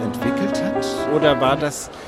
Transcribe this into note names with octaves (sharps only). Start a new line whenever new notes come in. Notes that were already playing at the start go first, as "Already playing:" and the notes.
Already playing: A#2 G#3 B3
C#4
D#4
G4
E4
E4
D#3